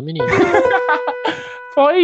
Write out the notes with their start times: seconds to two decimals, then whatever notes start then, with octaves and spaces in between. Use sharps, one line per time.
0.20 B4
0.31 G4
0.43 F4
0.53 C5
0.65 B4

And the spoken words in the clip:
menina? foi